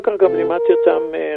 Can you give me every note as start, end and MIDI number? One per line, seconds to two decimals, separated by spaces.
0.21 0.47 48
0.21 0.47 65
0.21 0.47 69
0.55 1.07 70